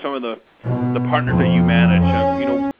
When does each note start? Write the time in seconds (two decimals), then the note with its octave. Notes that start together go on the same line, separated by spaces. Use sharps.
0.62 B2
1.25 F2
2.02 C#4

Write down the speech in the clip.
some of the partners that you manage? Uh, you know,